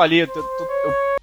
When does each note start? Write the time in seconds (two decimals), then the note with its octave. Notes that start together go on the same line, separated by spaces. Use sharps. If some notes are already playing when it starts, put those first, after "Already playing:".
0.27 C5
0.69 C#5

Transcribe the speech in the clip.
ali, eu, tô- eu